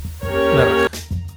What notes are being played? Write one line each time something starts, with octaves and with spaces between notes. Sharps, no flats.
A#3 C#4 G4 A#4 C#5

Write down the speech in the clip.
la raja.